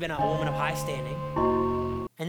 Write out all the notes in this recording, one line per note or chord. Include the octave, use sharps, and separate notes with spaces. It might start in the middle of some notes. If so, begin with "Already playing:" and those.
D3 A3 D4 C5 D#5
F1 A#3 E4 F#4 D#5 C#6